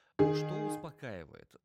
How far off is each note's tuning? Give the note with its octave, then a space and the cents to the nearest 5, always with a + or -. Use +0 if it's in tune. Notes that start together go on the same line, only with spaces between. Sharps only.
D#3 -25 G#4 +0